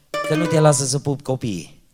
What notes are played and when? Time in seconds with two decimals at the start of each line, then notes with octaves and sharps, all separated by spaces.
0.14 D5
0.24 D5
0.34 D#4
0.45 B4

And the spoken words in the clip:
că nu te lasă să pup copiii